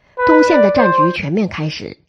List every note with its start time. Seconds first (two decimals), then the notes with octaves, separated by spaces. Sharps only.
0.18 B4
0.48 D5
0.76 C5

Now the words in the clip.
东线的战局全面开始，